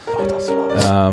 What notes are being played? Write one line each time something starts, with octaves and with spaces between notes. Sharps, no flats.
A#4
G3 C#5
C#4 A#4
D5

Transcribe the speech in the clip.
Oh, das war.